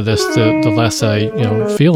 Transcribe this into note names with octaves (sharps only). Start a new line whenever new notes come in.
G#4
F#4
D#4
D#4
C#4
A3
A3
B3
A3
G#3